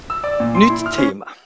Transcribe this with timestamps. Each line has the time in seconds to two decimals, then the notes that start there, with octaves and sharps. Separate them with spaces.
0.10 E6
0.24 D5
0.40 A#2
0.55 C6
0.70 E4
0.86 F6
0.98 C#4